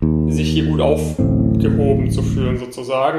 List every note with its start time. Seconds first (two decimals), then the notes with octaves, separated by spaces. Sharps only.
0.02 D#2
1.19 D1 A1 A2 C4